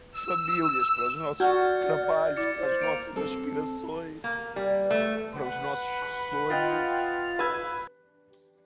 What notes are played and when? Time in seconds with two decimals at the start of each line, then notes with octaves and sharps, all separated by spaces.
0.12 E6
1.40 F#4 D5 F#5 F6 G6 G#6
2.36 E4 D6 A6 C#7
2.59 C5
2.80 A#3 C#7 D7 F7
3.16 C4 A4
4.24 A#3
4.56 G3
4.91 A3
5.35 B4 F#5
6.02 B5
6.50 F4 D#5 G5
7.39 B4 E6 G#6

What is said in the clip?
famílias, para os nossos trabalhos, para as nossas aspirações, para os nossos sonhos.